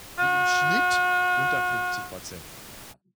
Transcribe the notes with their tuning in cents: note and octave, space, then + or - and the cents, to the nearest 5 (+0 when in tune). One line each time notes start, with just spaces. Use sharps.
F#4 -40